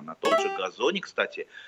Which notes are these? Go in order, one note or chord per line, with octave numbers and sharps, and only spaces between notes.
C#5
E5
G4